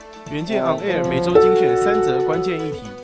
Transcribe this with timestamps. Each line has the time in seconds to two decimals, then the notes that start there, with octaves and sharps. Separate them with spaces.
0.50 C3
0.88 F3
1.35 F#4 A4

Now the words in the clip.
远见 On Air 每周精选三则关键议题，